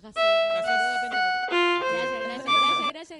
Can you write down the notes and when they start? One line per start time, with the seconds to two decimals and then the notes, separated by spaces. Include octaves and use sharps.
0.16 E5
0.65 F#5
1.11 F#5
1.50 F4
1.83 C5
2.47 D6